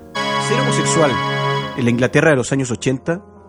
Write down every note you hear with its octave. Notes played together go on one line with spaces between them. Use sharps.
C#3 G#3 B5 C#6 G#6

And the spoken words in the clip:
Ser homosexual en la Inglaterra de los años 80